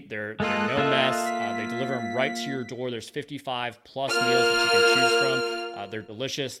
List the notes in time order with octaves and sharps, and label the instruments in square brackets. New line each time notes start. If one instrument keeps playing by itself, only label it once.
[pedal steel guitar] G#3 A#3 F4 [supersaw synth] A4 D#5 F#6
[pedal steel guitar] A#3 F4 E5
[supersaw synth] B6
[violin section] A#3 F4 F6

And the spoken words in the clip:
They're they're no mess. Uh, they deliver them right to your door. There's 55 plus meals that you can choose from. Uh, they're delicious.